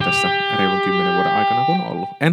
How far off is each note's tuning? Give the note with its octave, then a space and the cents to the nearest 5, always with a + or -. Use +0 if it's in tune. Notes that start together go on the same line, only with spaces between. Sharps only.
G4 +20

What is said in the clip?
tässä reilun kymmenen vuoden aikana, kun on ollut. En